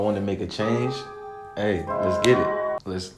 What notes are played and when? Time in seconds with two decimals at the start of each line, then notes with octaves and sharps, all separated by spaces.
0.60 G#4 D6
0.84 G5
1.87 G#3 E4 C5
2.32 F#4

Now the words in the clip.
want to make a change, hey, let's get it. Let's